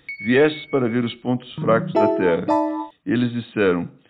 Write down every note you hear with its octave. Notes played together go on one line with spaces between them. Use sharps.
C#7
D#3 F#3
E4 F#4 G#4 E5 A5
D#4 D5 E5 A5 B5